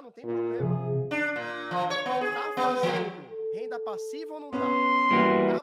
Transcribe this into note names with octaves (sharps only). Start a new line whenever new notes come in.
A#2
C3 F3 G#4
D4
A#2
F3
C#5
B3
G#4
B3
F3
A4
B3 C#4 B4 C6
E3 G3 A#3 F#4